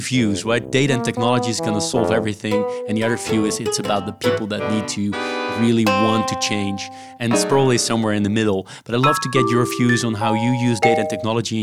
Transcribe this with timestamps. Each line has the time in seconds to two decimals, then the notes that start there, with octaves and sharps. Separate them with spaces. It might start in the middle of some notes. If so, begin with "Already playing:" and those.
0.14 F2
0.43 C2
0.87 A#3
1.17 B3
1.58 E3
1.93 F2
2.51 B3
3.02 G3
3.27 E2 A3
3.66 G#4
3.84 D2 C4
4.23 G#2 E3 F#3
4.59 B2 D3
5.12 B3 D4 D#4 G4 G#4 B4
5.86 C4
7.31 F#3 A3 D4 D#4 G#4
9.03 A#5 C#6 E6 G#6 D#7
9.35 E4 G4 D6
9.89 A6
10.21 C#5 G#5 A#5
10.82 A#4 D#5 G5